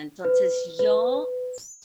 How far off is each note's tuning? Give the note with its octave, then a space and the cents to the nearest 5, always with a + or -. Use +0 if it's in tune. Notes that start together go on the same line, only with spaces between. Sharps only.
B4 +35
B4 +25